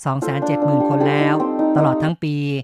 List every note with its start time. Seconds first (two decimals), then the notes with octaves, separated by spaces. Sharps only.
0.22 F4 A4 C5
0.42 D4
0.62 D4
0.80 G3
1.00 G3 A4 C5
1.19 D#4
1.40 C4
1.59 D#4
1.78 D#4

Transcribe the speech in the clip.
270,000 คนแล้ว ตลอดทั้งปี